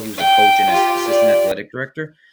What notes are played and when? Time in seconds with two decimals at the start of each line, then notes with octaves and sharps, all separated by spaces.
0.17 G5
0.70 F4 G4
1.08 D5